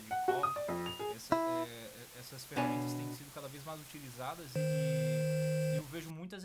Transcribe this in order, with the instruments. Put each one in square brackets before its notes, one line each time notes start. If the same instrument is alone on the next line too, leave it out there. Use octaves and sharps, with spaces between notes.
[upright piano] F#5
F#4
D#6
D5
F2
F7
G#4
[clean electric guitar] E4
[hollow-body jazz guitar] B2 D4 C#5 G#5
[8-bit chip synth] D#3 C5